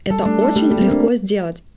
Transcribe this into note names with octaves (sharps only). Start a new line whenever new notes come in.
G3 A4
A3 D4
A4
G3 A3
G3 A#3
C4
A#3
D4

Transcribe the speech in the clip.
Это очень легко сделать.